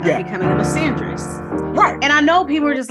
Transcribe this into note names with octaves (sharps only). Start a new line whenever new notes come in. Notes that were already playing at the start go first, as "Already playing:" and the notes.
Already playing: D2 D3 F3
F1 D#2 D3 F3
D#2 D#3 G3 A#3
A#3 D4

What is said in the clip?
of yeah. becoming a misandrist, right? And I know people are just